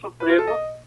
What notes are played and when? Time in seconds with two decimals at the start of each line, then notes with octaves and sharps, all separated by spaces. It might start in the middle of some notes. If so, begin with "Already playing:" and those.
0.20 B4
0.29 F4
0.38 A4
0.47 D#5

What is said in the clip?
Supremos